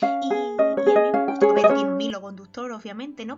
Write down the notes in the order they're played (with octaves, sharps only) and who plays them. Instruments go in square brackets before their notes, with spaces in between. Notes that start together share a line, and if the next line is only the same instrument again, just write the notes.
[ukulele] C#4 F5
G#4
C#4 D#5
C#5
G#4
D#5
C#4 F5
G5
G#4 C#5
C#5
D#5
C#4 C#5